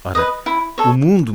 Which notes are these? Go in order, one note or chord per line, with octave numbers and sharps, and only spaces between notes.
B4 D#5
E4
A4 C#5